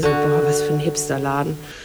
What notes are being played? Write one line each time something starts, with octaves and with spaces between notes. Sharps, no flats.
D3 F#4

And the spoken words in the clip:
so, boah, was für ein Hipsterladen.